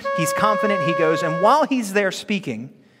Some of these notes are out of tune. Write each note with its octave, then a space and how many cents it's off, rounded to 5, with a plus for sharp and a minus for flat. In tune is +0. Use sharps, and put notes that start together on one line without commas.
C#5 -5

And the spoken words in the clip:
he's confident. He goes, and while he's there speaking,